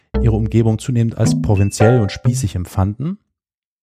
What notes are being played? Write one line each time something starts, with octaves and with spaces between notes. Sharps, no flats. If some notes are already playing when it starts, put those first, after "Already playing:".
B1 G#3 A4
D#3 A3 B3
E7
C5 D5 F#5 G5 F6 A#6
C3